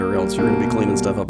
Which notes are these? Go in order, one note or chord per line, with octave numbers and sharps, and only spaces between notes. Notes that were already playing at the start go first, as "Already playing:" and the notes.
Already playing: A#3
G3
B2 A#3
B2
G3